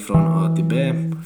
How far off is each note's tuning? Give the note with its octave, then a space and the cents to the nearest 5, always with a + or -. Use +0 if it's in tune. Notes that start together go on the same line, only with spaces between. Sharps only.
E3 -15